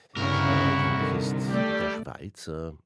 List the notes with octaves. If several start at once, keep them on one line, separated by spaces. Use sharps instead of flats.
C2 G2 C#3 E4 A#4 F#5 C#6
D3 D#3
G3 A3 G4 D5